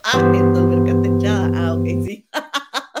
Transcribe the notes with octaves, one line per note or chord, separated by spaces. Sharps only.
G2 E3 B3 G4 C5